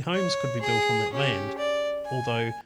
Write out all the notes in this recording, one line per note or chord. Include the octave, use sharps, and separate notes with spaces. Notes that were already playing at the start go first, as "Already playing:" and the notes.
C#5
G#4 D#6
C#4 G4
D5
G#5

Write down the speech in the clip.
homes could be built on that land. Although